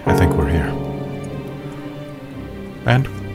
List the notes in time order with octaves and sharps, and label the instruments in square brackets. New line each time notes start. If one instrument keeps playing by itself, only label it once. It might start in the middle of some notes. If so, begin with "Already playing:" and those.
[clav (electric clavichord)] C#3 F#3 A3 A#4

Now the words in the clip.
I think we're here. And